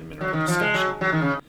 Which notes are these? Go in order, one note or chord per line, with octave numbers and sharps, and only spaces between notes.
F#3
D#3
F3
G#3
F#3
F#3
D#3
C#3